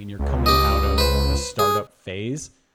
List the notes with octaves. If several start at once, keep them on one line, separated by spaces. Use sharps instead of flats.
C#2
G4 D#5
B4 C5
G#4